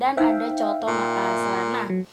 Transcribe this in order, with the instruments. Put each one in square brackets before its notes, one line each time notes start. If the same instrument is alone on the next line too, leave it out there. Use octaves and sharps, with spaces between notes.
[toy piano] D#4 C5 [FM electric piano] E5 F5 G5
[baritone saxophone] A#2
[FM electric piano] F#3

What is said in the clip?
Dan ada coto Makassar. Nah